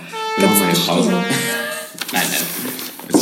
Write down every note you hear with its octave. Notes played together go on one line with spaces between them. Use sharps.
A4
A#3